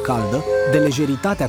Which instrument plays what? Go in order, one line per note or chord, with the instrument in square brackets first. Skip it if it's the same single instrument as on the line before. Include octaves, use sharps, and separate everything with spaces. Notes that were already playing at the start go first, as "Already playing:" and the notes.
Already playing: [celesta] G#4 C5
C5 F5 C6
[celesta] G#4 [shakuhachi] C5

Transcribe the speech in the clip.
caldă, de lejeritatea